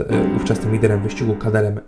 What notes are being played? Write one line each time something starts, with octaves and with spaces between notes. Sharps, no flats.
C#2 G2 F#3 C4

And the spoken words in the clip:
e, ówczesnym liderem wyścigu Kadelem